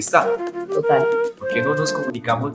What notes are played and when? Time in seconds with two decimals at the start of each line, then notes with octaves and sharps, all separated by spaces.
0.24 A#4
0.37 F4
0.53 F4
0.68 G4
0.82 A#4
1.42 C5